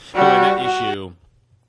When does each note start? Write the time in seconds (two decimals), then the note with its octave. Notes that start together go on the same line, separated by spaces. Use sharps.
0.15 G3 F#4
0.63 F#4